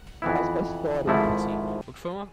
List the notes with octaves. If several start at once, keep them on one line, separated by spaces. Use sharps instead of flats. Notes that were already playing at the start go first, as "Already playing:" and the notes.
F2 E3 B3 E4
G#1 G#2 F3 A3 E4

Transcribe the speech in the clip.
mais pra história. Sim. O que foi uma.